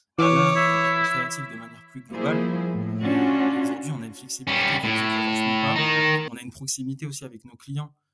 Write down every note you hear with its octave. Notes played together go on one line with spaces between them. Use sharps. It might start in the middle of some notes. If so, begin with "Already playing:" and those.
E3 C#5 D6
E4
F3 G3 A#3 E4 G#4 C5
A2
C#4 D4 F4 F#4
G3 C#4
A2
D#3 D#4